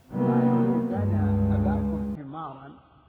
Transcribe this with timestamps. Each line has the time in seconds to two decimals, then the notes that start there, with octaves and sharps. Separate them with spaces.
0.10 C3 D#3 F#3 G3 A#3 B3
0.91 C#2 G2 G#3